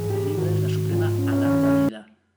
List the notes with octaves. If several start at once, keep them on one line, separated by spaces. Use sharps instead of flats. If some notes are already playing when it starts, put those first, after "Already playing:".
Already playing: G#2 E3 G#4
G4
G#2 D#3 F#4
G#2 F3 F4
C#4
C#4
G2 D#3 C#4
C#4